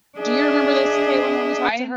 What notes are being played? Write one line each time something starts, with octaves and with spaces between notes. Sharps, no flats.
D4 G#4 D#5 E5